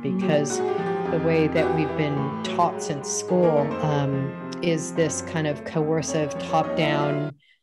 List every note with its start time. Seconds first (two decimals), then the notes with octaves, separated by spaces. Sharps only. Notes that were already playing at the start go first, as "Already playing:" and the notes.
Already playing: A#2
0.21 F#3 G4
0.50 G#2 F#4
0.60 G#4
0.68 G4
0.78 F3
0.86 G4
1.05 F2
1.34 F2
1.57 F#4
1.61 E3 G4
1.89 E3
2.17 A2
2.44 F#3
2.73 G#2
3.01 G#2
3.28 D#3 G#3 G#4
3.43 A#3 A#4
3.57 F2 A3 A4
3.71 C4 C5
3.84 G#3
4.13 F3
4.41 C3
4.69 F3
4.95 F#2 C4 C5
5.25 F#3
5.51 A3
5.80 F2
6.08 F2 C#4 C#5
6.21 C#4 C#5
6.35 F3 C#4 C#5
6.49 C#4 C#5
6.63 D#2 D#4 D#5
6.82 E4 E5
6.92 F#3
7.01 F4 F5